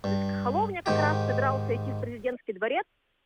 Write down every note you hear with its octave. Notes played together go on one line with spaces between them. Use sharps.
G2
G#2 D#3 G4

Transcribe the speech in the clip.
То есть Холовня как раз собирался идти в президентский дворец